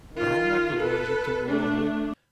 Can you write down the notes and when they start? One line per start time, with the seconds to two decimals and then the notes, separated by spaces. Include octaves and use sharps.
0.13 D#3 F4
0.79 A4 B4
1.48 A3 D4